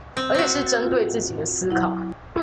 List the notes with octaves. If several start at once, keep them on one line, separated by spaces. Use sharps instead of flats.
C4
C4 F#4
A6
F4
F#3 E4 F#5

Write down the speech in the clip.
而且是针对自己的思考。